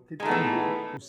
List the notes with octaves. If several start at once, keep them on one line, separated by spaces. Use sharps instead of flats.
D#3 E3 G#3 A3 B3